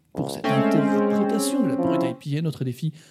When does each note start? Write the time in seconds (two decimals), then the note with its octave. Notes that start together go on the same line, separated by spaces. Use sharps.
0.14 C#2
0.44 G#3 A3 C4 C#4
0.93 G#4
1.78 F3 E4